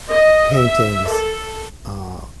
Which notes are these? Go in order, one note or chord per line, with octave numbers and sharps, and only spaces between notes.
D#5
E5
A4